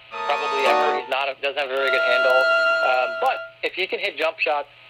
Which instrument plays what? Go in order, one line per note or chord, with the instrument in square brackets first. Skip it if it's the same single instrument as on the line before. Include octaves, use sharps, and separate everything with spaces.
[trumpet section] A3 C#5 D#6 [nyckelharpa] A#4 A5
[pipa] D#3 A#3 D5 [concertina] F#4
[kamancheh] E5 F6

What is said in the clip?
probably ever. He's not a, doesn't have a very good handle. Um, but if he can hit jump shots,